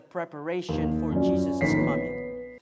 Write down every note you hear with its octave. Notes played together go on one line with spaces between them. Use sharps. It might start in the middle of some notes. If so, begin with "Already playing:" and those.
D#2
F#2 F3 C#4 D5
A#1 D#3 C#5 B6 C7
B3